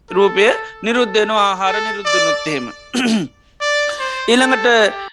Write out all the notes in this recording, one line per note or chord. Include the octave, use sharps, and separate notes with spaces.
A4
A4
A4
D5
D5
C5
A4
G4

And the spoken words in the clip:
රූපය නිරුද්ධනවා ආහාර නිරුද්ධ නොත්තහෙම. ඊළඟට